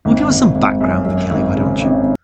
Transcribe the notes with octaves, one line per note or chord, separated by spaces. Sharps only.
G#1
G#1
G#1
F#2
F#2
G#1
C#3
G#1